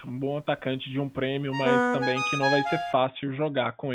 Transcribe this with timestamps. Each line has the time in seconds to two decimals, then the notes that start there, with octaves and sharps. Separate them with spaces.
1.52 A#5
1.64 B3
2.02 G#5
2.16 D#6
2.42 G#5
2.66 F5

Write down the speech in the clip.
Um bom atacante de um prêmio, mas também que não vai ser fácil jogar com